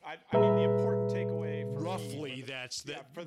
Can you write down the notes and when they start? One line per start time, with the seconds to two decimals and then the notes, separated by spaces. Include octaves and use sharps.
0.33 A#2 G3 G#4 B4 E5 A#5